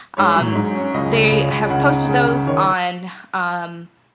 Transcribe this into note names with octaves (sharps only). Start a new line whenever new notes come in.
G#2 C#5
F#3
G#2
C#4
C#2 D#5
C#3
C#2
C#2
C#3 F#5
D#4
C#3
C#3
D#3 C#5